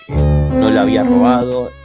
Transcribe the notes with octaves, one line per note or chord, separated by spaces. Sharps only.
D2
C4
B3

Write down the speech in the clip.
que no lo había robado,